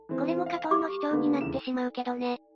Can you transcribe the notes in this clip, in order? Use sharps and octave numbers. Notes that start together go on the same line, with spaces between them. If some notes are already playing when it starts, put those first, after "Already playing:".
E3 C4
F5
G4 D6
D3 A#3 B3
E2 C#3 E7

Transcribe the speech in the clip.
これも加藤の主張になってしまうけどね。